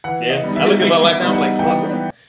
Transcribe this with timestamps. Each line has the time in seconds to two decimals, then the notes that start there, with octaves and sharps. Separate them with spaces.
0.04 E3 F#5
0.30 D#5
0.43 G3 B3 D#4
0.56 E5
0.81 E3 E5
1.08 E5
1.20 G3 B3 D#4
1.33 F#5
1.59 E3 G5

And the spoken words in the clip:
Yeah, It I look at my you- life now. I'm like, fuck. What? A,